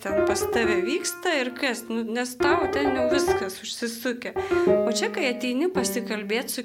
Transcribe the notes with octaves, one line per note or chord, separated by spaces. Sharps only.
D#4
F4
G4
G#4
G4
F4
F4
G4
G4
G#4
G4
D#4
F4
G4
G4
F4
G#3
G3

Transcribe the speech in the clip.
ten pas tave vyksta ir kas, nu, nes tau ten jau viskas užsisukę. O čia, kai ateini pasikalbėti su